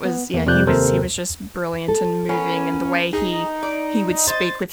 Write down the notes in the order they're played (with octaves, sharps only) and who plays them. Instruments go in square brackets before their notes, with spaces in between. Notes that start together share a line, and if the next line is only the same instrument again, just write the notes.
[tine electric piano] B3
E2 A#3
F2 C3 F3 D5 F#6 G6
D#2 C3 A4 A#4 C5
[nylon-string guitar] A4
[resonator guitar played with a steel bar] B3 [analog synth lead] C#4 [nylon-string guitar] A#4
[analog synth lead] D#4 [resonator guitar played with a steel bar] G#4
[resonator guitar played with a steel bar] D5
[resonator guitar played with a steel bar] C5 D#5 [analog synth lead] A6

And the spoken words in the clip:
was yeah, he was he was just brilliant and moving and the way he he would speak with